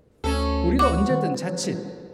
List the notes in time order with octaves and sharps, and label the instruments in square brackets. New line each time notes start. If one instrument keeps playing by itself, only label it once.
[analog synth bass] D2 [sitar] C#4 A4
[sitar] F#4 [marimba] D6
[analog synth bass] D#3